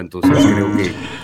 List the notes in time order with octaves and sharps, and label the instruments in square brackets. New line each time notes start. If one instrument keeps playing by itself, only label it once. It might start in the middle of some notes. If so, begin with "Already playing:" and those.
[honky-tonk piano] F#2
D3
F#2
G#2